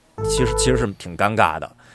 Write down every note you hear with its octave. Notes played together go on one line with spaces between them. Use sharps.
G#1 G#2 A4
B4
A4